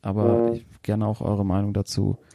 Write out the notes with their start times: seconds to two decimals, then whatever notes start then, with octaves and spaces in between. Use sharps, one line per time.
0.22 A#2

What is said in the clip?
Aber ich gerne auch eure Meinung dazu